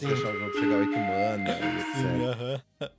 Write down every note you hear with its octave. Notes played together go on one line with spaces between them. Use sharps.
G#4
D4
F5
D#4